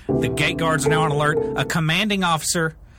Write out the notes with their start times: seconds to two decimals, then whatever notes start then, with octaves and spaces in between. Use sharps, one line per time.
0.09 D2 C3 E3 G4
0.86 A4
1.11 A4
1.32 A#4
1.37 A4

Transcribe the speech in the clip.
The gate guards are now on alert. A commanding officer,